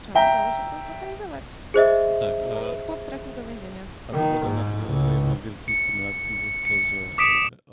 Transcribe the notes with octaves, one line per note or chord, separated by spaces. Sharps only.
E5 G5 A#5
G#4 C5 D#5 E5
D#3
G#2
C#2
C#7
C#7
D6 D#6 B6 C#7 D7 E7